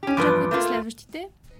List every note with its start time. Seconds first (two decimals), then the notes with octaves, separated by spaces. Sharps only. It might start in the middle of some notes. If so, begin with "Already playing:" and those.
0.03 C#4 G4
0.17 E2 G2 F3 B4 D6
0.51 A3 A#3 F4